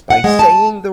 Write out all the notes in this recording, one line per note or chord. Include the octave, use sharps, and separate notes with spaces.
F#5
G#3
A5